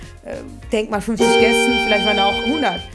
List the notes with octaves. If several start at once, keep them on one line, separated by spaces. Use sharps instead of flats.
A#3 G4 A#4 G5